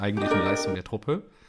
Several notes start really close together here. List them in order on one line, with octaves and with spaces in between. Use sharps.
G4 D#5 D4 A#4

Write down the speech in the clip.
eigentlichen Leistung der Truppe.